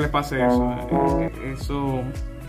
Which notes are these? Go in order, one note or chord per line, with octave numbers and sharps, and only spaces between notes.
B2
C#3 E3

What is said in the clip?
le pase eso. eso